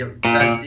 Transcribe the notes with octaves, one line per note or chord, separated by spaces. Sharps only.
A#2
A#2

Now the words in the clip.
ya, belki de